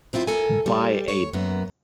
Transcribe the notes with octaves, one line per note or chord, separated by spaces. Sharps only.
F#2 C4 E4 F4
A4 A#4 G#5
G3
C#5
F#2 A#3 B3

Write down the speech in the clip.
by a